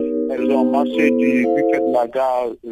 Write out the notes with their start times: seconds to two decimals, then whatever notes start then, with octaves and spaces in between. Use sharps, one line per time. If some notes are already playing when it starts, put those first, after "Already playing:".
Already playing: B3 D#4 G4 A#4 C#5
0.37 B3 D#4 G4 C5
0.90 B3 E4 A4 C5
1.43 E4 A4 C5 F5